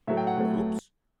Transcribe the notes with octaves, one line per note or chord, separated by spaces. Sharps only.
A2 F#3 A3 E5
G5
F#5
A2 F#3 A3